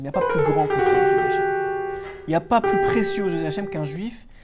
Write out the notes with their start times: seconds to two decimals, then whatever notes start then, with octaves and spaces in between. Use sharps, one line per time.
0.14 C5
0.21 B4
0.29 A#4
0.38 A4
0.46 G#4
0.70 G4
0.79 F#4
0.86 G4
0.95 F#4
1.18 G4
2.64 G4
2.89 G4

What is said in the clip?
Il n'y a pas plus grand que ça aux yeux d'Hachem. Il n'y a pas plus précieux aux yeux d'Hachem qu'un juif